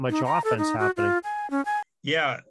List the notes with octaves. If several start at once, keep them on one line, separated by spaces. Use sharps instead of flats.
D#4
A#5
A4
D#4
F#4
F4
G#5
C#4
G#5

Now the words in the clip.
much offense happening. Yeah,